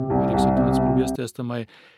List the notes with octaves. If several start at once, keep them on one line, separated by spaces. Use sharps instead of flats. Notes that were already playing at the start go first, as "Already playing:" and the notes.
Already playing: C3
C2
C2
C3
C3